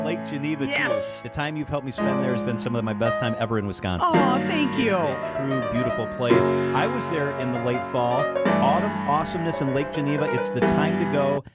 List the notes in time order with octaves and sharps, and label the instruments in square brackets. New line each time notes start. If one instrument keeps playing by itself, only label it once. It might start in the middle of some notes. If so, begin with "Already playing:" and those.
Already playing: [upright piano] A2 E3 A3 C#4
D5
C#5
G#2 F3 G#3 D#5
D5
C#5
D5
D#5
G2 D#3 F#3 A#3 F5
D#5
E5
E5
D#5
D5
D#5
E5
D#5
F#2 C#3 F#3 A#3
E5
F5
F5
D5
D#5
C#5
G2 E3 A3 D5
C#5
C#5
C5
B4
C5
B4
A#4
B4
G2 E3 G3 B3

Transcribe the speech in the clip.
Lake Geneva Yes. too. The time you've helped me spend there has been some of my best time ever in Wisconsin. Oh, thank It is you. a true, beautiful place. I was there in the late fall. Autumn awesomeness in Lake Geneva. It's the time to go.